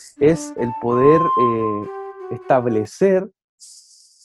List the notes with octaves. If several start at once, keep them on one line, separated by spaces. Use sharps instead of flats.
D4
A5
C6
G4
F#4
F#4